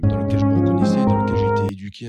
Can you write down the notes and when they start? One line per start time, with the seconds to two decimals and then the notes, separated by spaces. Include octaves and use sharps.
0.03 G#2 C#4
0.29 G#2
0.42 C#4
0.56 F3
0.81 G#3 C4
1.07 G#2 A#4
1.33 G#2 A#4